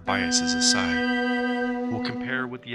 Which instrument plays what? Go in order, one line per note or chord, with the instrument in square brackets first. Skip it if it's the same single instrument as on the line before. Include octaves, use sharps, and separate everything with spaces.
[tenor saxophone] B3 [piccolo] G6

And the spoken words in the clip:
biases aside. We'll compare what the